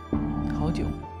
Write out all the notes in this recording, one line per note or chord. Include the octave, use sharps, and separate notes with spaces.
E1 D#2 A3 D4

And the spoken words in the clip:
好久，